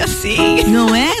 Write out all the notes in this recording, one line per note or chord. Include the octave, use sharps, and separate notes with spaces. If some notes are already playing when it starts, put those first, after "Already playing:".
Already playing: F#4
E4 G#4